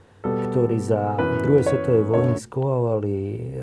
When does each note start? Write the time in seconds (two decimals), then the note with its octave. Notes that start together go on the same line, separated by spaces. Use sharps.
0.24 B2 G3 B3 A4
1.19 F#2 E3 B3 B4
1.66 C#5
2.14 F#2 D3 A3 C#5